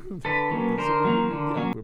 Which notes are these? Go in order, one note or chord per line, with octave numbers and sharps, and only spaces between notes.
D3 A4 B4
F#3 A#3 C#4
D3 A#4 C5
F#3 A#3 C#4
D3
F#3 A#3 C#4